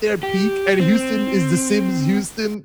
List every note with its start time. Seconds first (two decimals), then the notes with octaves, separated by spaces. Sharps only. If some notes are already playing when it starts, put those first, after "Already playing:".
0.23 G4
0.80 C4